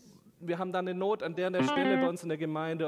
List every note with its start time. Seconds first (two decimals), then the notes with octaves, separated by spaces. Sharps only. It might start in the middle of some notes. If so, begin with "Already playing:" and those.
1.59 C3
1.68 D4
1.76 C#4
1.85 C4